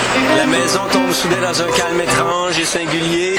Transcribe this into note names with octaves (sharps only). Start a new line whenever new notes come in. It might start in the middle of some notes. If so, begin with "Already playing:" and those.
Already playing: B2 F#3 A3
C4
D#4
C4
B2 G3
C4
B2 G3
B4
C3 E3 G3